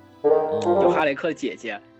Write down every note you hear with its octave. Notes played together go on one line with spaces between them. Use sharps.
D3
D#3
F3
G3
F3